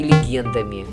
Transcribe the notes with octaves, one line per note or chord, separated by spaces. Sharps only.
D#3